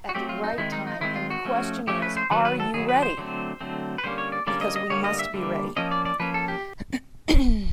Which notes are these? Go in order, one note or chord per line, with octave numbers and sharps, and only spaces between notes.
F#4
F#3 A3 C4 G4
F4
D#4
D#3 G#3 C4 E4
D#4
D#4
D#3 G#3 C4 E4
F4
F#4
F3 A3 C#4
F3 A3 C#4 G4
B4
C5
D#3 F#3 B3 B4
B4
A4
D#3 F#3 B3 G#4
B4
C5
D3 F#3 A3 C4
D3 F#3 A3 C4
B4
D3 G3 A#3 C#4 C5
C#5
D5
D3 G3 A#3 C#4 D5
D#5
D#5
D3 G3 A#3 C#5
D#5
E5
D3 G3 A#3
F3 A#3 C#4 D#5
D5
D5
F3 A#3 C#4 B4
A4
G4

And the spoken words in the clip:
at the right time. And the question is are you ready? Because we must be ready.